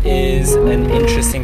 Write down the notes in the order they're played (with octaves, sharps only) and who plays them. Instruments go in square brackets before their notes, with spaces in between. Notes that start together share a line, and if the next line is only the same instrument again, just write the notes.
[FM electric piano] F#3 F#4
C#3
G#4
B3
A#3 A#4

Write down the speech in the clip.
is an interesting